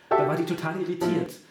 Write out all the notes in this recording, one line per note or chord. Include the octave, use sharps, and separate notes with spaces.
F#4 G4 A4 E5
F3 E4 F4